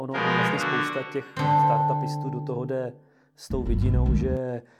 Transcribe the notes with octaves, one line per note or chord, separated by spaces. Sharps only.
B2 F3 G#3 A#4
D3 F#4
D3 C4
D1
G1 F#2
B1 C#4
D#3 G#3
D#2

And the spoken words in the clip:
Ono vlastně spousta těch startupistů do toho jde s tou vidinou, že